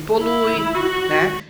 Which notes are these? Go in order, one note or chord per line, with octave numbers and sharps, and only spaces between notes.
E4
F#4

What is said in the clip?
polui, né?